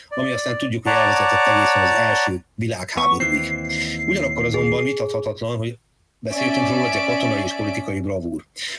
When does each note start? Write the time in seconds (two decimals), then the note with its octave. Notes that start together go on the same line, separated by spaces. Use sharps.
0.12 D5
0.86 C#5 D5 F#5 A5 A#5 D6
2.97 B3 C#6
3.20 D#2 E3 C4 C7
4.54 G#4
6.33 C#4 D5 E5 D7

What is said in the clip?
ami aztán tudjuk, hogy elvezetett egészen az első világháborúig. Ugyanakkor azonban vitathatatlan, hogy beszéltünk róla, hogy a katonai és politikai bravúr.